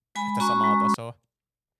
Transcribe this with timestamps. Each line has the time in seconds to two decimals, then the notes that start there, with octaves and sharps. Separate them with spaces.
0.15 G#3 G#5 B5
0.40 C#4 F#4 A#5 C#6
0.64 G#3